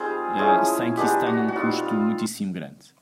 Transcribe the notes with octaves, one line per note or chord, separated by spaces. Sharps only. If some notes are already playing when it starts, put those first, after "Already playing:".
Already playing: G3 C4 D#4 F4 G#4 C5
F3 G#3 C#4 E4 G#4
G#3 B3 D4 G4
F#4
F#4
G3 C4 D#4 F4
F4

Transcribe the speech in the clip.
eh, sem que isso tenha um custo muitíssimo grande,